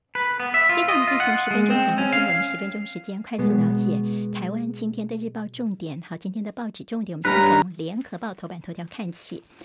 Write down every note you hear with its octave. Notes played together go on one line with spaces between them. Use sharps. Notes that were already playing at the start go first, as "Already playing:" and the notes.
B4
B3
E5
F4
D#5
F4
F#5
G#3
C4
C#4
F5
B2 G#3 B3
G2 C#4 A#4 B4 A#5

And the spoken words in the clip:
接下来我们进行十分钟早报新闻，十分钟时间快速了解台湾今天的日报重点。好，今天的报纸重点，我们先从联合报头版头条看起。